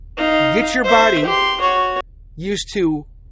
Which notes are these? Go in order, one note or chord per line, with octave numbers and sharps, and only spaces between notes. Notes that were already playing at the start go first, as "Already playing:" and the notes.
D#4 F5
C5 E5
G4 C6
F#4 C#5